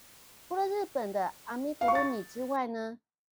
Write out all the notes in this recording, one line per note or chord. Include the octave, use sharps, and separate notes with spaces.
F5
C#6
A6